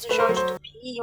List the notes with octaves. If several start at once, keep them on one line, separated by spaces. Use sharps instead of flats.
A3 B4
A#4 C5
F#3
C5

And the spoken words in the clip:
do Jorge Duby.